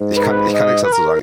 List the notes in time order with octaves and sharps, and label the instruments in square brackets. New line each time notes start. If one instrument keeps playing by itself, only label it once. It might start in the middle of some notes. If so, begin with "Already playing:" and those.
Already playing: [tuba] G#2
[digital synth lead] B4
A#4
B4
D#5
B4
A#4